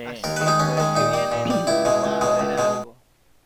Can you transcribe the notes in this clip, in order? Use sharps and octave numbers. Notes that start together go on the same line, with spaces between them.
D#2 A#4
D#3 B4
G#3 D#4
D#2 C#4
D#3 G#3
A#2 D#4
G3
A#2
G3
C#2 E4
B2 G#3
C#2
B2 G#3
C#2
B2 G#3